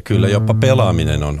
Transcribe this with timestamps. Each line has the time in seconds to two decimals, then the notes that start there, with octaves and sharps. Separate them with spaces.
0.10 A2
0.50 A2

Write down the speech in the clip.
kyllä jopa pelaaminen on,